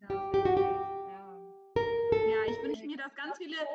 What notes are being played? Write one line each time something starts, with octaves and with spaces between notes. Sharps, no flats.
G4
G4
F#4
G4
A#4
A4
A#4